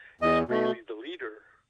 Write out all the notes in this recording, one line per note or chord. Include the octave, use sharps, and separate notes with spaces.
E2 D#5
B2 A3